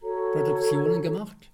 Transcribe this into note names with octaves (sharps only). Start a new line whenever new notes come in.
F#4 A4 C#5 A#5